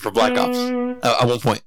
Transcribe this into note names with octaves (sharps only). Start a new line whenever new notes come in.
B3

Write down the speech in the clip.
for Black Ops uh, at one point.